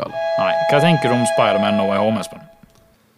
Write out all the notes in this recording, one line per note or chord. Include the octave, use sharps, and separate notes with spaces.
E5 G#5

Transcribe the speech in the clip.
galt. Nei, Hva tenker du om Spiderman No Way Home, Espen?